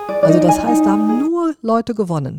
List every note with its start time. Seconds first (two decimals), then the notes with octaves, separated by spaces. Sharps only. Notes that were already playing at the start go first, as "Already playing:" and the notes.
Already playing: G#4
0.09 D5
0.23 D5
0.28 D#4 D#5
0.48 G#5
0.68 D#4
1.09 G#4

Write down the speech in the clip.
Also das heißt, da haben nur Leute gewonnen.